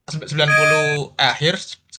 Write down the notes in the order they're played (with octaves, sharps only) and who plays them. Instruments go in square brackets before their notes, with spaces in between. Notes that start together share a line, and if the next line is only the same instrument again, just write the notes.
[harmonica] D#5 [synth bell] G#6 D7 D#7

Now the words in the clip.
90 akhir